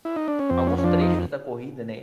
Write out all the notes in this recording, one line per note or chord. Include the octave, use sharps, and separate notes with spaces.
E4
D#4
D4
C#4
F2 C4
C#4
C#4
F3 D4
D#4